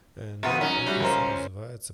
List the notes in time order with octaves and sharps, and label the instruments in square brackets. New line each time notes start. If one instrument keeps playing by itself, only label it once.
[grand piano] A#1 [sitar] B2 B3
[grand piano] F#3 D#4 [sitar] C#4
[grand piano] G3 A3 F#4
C#2 A#4 C5